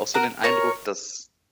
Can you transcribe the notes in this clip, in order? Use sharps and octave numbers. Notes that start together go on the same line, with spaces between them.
F#4 A#4
A#4 C#5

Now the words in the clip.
auch so den Eindruck, dass